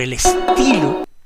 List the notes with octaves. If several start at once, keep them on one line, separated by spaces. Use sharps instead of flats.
F#4
F#4
D#4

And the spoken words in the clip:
el estilo